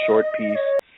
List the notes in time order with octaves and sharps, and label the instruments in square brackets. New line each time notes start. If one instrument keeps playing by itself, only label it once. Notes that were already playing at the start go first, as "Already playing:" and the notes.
Already playing: [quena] D#5
D#5
C#5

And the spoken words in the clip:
short piece.